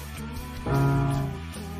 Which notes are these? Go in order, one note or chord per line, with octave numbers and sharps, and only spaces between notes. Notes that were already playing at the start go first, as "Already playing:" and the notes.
A#1 C#3